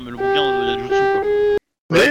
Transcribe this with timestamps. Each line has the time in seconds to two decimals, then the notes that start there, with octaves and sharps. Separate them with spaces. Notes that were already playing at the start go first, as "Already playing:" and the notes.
0.20 G4
0.91 G4
1.25 G#4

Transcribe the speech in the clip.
mais le bouquin de Yajutsu, quoi. ouais,